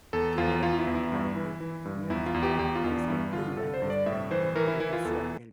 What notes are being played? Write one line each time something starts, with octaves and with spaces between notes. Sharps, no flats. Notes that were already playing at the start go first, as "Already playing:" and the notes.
E2 A4
E2 F4
E2 F4
E4
E2
E4
G2
E3
E3
G2
E2 E4
F4
E2
G4
E2 G4
F4
E2
D4
G2 E4
D3 F4
D3 A4
C5
G2
D5
A2 E5
E3 C5
E3 A#4
E4
E3 E4
F4
E2 A4